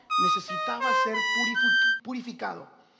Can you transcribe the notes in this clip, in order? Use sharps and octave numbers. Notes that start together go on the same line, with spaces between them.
D#6
D#5
C5
B5
G6